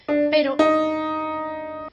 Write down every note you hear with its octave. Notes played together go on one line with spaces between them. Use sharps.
D4
D#4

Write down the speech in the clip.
Pero